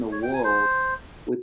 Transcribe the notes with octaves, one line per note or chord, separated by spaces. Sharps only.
C#5
G5
G#5
C5